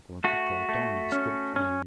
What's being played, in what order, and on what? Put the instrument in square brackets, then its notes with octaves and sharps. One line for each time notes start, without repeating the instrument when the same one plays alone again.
[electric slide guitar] A3 F#4
A3
C#4
C#4